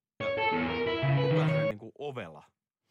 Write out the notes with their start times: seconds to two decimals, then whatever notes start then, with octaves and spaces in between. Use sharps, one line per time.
0.21 C#5
0.38 A4
0.53 E2
0.69 A#4
0.87 E4
1.03 C#3
1.17 B4
1.31 D#3
1.48 C#5